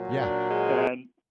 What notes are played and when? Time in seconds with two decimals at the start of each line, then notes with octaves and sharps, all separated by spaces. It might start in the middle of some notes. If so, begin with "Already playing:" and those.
Already playing: A#2 F#3
0.19 D4
0.48 G#3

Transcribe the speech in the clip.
Yeah. And